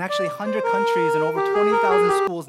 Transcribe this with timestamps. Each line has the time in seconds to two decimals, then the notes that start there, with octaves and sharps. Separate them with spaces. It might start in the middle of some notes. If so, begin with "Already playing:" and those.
0.09 D5
0.46 C5
0.64 A#4
1.36 G4
1.54 G#4
1.72 A#4
1.90 G#4
2.08 G4